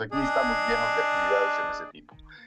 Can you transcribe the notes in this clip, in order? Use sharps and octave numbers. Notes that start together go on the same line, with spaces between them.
D4 G#4 D#5